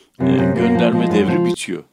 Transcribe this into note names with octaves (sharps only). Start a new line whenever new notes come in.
F#2 C3
F#2
F#2 A#3
F3
F3 G#3
F#2
F3